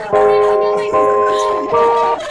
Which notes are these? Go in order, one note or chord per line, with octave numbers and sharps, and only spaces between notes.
G#4 C5 D#5 G5 C6
G#4 C5 D#5 G5 C6
A#4 D#5 A#5 D6